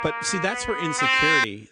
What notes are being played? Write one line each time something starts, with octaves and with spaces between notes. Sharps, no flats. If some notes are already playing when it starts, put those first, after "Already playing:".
Already playing: A#3
B3
C4